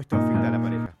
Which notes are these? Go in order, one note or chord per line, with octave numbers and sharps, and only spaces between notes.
A#2 D#4
A#2